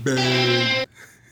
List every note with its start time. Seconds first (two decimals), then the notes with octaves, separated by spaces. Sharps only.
0.18 G4
0.25 E4
0.31 C4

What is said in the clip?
bird.